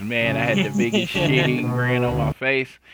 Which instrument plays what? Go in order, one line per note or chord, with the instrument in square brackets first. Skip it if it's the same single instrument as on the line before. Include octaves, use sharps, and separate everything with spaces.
[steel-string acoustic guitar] C#3 F#3 C#4 G#4
D3 G#3 D4 F#4
[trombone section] B2
[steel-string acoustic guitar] D2 D3 G#3 C#4 E4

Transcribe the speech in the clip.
Man, I had the biggest shitting grin on my face.